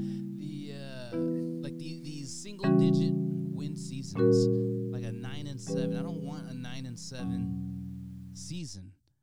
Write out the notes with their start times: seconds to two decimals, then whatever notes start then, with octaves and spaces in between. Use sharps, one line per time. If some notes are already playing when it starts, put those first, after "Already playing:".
Already playing: C#3 G3 A#3 E4
1.12 E3 B3 E4 B4
2.63 C#3 E3 G3 C#4 F#4
4.15 A#2 G3 C#4 F#4 A#4
5.67 E3 G3 C#4 G4 B4
7.19 E2 B2 F#3 C#4